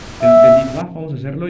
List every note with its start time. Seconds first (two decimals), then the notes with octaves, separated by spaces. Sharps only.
0.22 E5